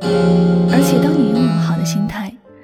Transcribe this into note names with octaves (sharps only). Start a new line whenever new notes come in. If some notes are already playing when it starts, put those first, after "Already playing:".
D#2 C#3 F3
D#2 C#3 F3
E3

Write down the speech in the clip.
而且，当你拥有好的心态，